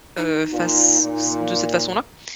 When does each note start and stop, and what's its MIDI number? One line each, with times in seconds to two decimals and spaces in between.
0.17 1.89 63
0.52 0.98 46
0.52 0.98 65
1.01 1.95 46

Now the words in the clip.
euh, face de cette façon-là.